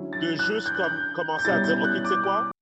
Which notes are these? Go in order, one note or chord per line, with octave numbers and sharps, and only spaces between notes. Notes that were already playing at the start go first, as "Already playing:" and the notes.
Already playing: D3 F#3 C#4 E4
A6
F#6
G6
F#6
G6
G6
B2 G3 C#4 E4 A6
G6
F#6
D6
D6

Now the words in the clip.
de juste comme commencer à dire, OK, tu sais quoi?